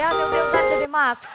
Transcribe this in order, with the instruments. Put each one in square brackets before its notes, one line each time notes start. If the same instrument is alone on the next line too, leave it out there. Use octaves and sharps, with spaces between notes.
[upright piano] G4 A#4 [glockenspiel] D#6
[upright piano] A#4 D5
[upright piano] G#4 C5 [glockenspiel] C7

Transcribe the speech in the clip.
Ah, meu Deus, arde demais.